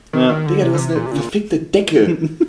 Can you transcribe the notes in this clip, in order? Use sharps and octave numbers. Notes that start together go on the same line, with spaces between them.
D#3
D#3
D3
C3
D3
C3
A#2
C3
A#2